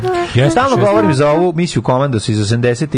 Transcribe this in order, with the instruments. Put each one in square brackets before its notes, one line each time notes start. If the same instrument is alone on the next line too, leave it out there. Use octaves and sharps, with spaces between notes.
[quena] F#4
F4
E4
F4
E4
D#4
D#4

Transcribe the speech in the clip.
Jeste, Stalno 600. govorim za ovu misiju Komandos iz 80.